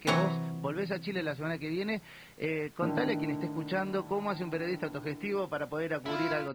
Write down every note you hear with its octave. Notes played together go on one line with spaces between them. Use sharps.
C3 E3 F#3 C#5 A#5
A2 D3 D#3
E4 F4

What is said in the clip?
que vos volvés a Chile la semana que viene. Eh, contale a quien esté escuchando cómo hace un periodista autogestivo para poder cubrir algo